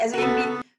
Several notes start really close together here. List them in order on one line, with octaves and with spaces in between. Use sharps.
F#4 A4 B3